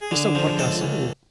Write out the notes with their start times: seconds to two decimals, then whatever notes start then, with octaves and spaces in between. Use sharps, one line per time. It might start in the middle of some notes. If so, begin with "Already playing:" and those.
Already playing: G#4
0.11 D3
0.35 F3
0.59 C#2 A4
0.81 C#2